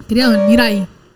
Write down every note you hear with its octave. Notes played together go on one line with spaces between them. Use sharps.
C#4 A#4 C#5 D5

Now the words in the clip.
quería dormir ahí.